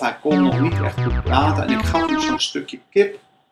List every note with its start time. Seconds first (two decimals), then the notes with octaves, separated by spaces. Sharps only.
0.31 F#3
0.52 B2
0.72 G2
0.98 B2
1.10 B1
1.26 E2
1.41 G2
1.68 A3
1.83 E2
1.95 E4
2.09 D#4
2.23 D#4